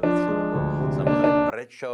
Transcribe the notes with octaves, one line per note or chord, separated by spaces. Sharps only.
F3 D4
G#3
D2
C3
A#3 D4
D4